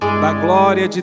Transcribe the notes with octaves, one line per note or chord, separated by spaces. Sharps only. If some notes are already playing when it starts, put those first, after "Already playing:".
G2 G#3 E4 D5 G#5